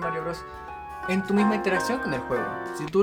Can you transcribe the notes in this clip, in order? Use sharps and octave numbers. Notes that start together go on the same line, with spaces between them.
F#4 A4 C#5
G#5
F#4 F#5
A#3 C4 F4
C4 D#4 A#4 C5
F3 F#4 D5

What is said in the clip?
Mario Bros? En tu misma interacción con el juego. Si tú